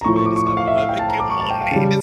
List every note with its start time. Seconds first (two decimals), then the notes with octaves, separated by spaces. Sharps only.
0.01 A#5
0.04 A2 F3 C#6
0.16 C#6
0.26 D6
0.36 C#6
0.47 C#6
0.57 F5
0.68 E5
0.78 F5
0.89 G5
0.99 A5
1.09 A#5
1.20 D6
1.30 C#6
1.41 A5
1.51 G5
1.61 F5
1.71 C#3 A5
1.76 G3